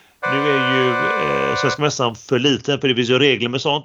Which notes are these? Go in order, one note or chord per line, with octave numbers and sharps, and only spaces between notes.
B4 C5 D5 F#5